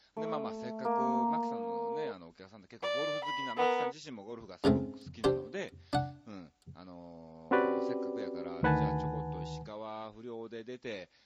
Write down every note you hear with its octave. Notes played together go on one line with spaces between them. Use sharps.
A3
A#3
D5
B5
B3 A#4
G#2 C#3 A3 C4
D4 G4 C5
D4 F#5
C4 C#4 F#4 G4 B4 D5
D2 D#3 B4 F#5 G#5 A5